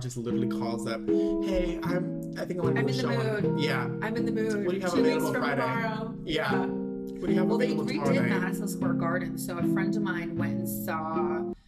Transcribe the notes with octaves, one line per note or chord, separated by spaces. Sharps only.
G#3 E4 A#4
G3 C#4 E4 G#4
E3 A#3 C#4
C3 G3 C4 G4 A#4
E3 G#3 E4 A#4
C3 E3 G#3 C4 E4
G#3 C4 G4 A#4
C#3 E3 G3 A#3
G3 C4 G4 A#4
E3 G#3 E4 G4
F3 G#3 C4 F4 A#4
C#3 F3 G#3 C4
E3 G#3 C4 E4
A#2 G#3 C#4
G3 A#3 F4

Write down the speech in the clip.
just literally calls up, "Hey, I'm. I think I want to do I'm a in show." on-" Yeah. I'm in the mood. What do you have Two available weeks from Friday? tomorrow. Yeah. What do you have Well, available tomorrow Well, they redid night? Madison Square Garden, so a friend of mine went and saw